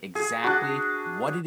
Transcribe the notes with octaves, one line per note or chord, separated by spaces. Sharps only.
G#4
D4 F#4